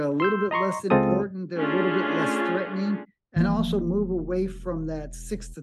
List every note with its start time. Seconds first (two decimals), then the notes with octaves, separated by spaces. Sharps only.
0.20 C6 E6 G6
0.51 D#5 A#5 C6 C#6
0.90 C#2 G#3 C4 F4 A4 D#6
1.55 A3 C#4 D4 F4 G#4
3.36 E1 E3 F3 A#3